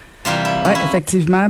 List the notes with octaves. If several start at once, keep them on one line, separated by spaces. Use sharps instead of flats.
C3 E3 G3 A#3 F4
E4
C#4
E4